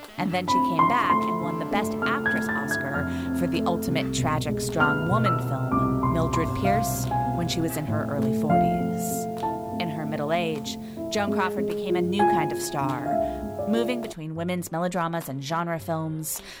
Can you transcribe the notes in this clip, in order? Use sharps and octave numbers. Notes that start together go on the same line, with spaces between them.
D3
C4 B5
D3 C6
A3 C6
D3
A3
A3 F6
G#6
A3
A6
D3
G#6
F2 F6
C4
A3
C2
B2
G#3
B3 F6
B2
E6
B3
C2 D6
B2 C6
B3 C6
C2 F5
B2
G#5
B3
E4
A2
A3
F3 F5
A3
A3
E4 A5
A3
A3
A3
A3
E4
G#3
G#3
F4
F4 G#5
F4
D3
F5
G#3 E5
G#3
D5
F4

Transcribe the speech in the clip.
and then she came back and won the Best Actress Oscar for the ultimate tragic strong woman film, Mildred Pierce, when she was in her early 40s. In her middle age, Joan Crawford became a new kind of star, moving between women's melodramas and genre films,